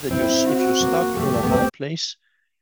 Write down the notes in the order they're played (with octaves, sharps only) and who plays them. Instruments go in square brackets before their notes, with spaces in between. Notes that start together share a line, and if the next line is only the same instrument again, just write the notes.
[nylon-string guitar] C4 [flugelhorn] E4
[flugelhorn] F#4
[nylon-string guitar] A#3
[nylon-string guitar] A3 [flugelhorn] G4
[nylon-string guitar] G#3
A3
B3
C4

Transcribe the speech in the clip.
that you're if you're stuck in a hard place,